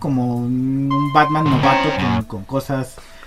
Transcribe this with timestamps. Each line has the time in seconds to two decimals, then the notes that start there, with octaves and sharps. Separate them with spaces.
0.90 C6
1.45 A2 D3
1.63 C4 C#4 G5 A#5
1.77 C#5
1.98 F#2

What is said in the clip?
Como un, un Batman novato con, con cosas